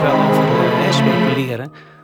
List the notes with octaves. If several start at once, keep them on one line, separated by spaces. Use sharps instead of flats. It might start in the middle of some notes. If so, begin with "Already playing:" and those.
Already playing: C3 D#3 G#3 C4
B5
C#3 F3 A3 B5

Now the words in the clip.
wel over eh, hè, speculeren.